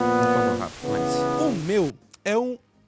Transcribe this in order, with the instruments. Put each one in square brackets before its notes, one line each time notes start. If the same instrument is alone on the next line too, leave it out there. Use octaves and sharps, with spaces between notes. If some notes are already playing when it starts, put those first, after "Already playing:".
Already playing: [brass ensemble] A#2 F3 B3
C#3 E3 B3